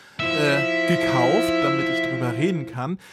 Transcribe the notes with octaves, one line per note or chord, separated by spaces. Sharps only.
F3 E4 E5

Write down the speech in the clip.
äh, gekauft, damit ich drüber reden kann.